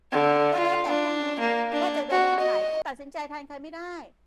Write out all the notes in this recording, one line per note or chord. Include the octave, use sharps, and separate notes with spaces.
D3
F4
D4
A#3
D4
F#4
D#5